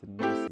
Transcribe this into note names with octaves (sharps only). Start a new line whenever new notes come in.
A3 C4 E4 G4